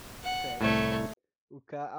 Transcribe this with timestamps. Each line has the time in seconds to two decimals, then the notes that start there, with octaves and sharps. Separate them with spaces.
0.24 F#5
0.61 C2 A2 A3 C#5